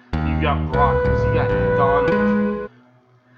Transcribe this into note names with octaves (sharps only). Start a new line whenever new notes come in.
D#2
C2 B4
D1 C2
A#1 G2
E3 G#3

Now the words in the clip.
You got Brockers, you got Donald,